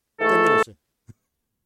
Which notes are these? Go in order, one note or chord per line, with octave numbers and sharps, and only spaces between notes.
G#2 E3 A3 A4